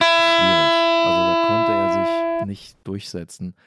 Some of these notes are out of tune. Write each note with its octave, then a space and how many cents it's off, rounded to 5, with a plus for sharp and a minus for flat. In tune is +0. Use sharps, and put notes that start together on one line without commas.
E4 +25